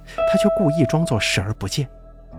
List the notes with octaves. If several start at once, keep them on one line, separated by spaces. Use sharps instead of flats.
E5